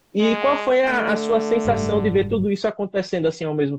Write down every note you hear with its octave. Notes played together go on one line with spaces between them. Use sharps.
G#3
D3 A3
F#1 G#2 G3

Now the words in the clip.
E qual foi a, a, sua sensação de ver tudo isso acontecendo assim ao mesmo